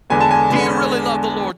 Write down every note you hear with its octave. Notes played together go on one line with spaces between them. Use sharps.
E2 D3 G#3 B3 G#5
A5
G#5
E2 D3 G#3 B3